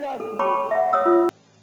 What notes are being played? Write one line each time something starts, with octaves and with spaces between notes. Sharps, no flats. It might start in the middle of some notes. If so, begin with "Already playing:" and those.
A4
C#5 G5 A5 B5 C#6 D6
E5 F#5
C#5 D#6 E6
F4